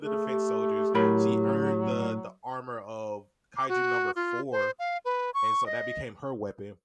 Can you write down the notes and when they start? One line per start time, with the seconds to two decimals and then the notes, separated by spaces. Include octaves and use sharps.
0.03 A3 G#4
0.28 G4
0.95 A2 F#3 A#4 B5
3.57 D6
3.68 F#4
4.16 F4
4.52 C5
4.79 F5
5.05 B4
5.34 C#6
5.66 D#5